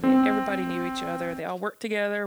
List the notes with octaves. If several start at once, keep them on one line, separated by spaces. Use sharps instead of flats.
C4